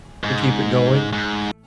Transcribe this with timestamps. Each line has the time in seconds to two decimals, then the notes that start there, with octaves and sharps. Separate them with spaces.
0.24 G#2
1.13 G#2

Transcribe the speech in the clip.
to keep it going.